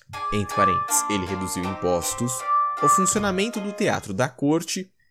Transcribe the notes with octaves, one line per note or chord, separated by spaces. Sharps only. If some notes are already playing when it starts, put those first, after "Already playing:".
G#4 D5 G#5
G#4 D5 G#5
A#3 D4 F4
A#3 D4 F4
C4 D#4 G4 C5
C4 D#4 G4 C5
G4 D5 F5
G4 D5 F5
F4 G#4 D#5
F4 G#4 D#5
G#4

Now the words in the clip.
entre parênteses, ele reduziu impostos, o funcionamento do teatro da corte